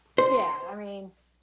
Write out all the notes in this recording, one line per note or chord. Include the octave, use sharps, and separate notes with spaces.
C5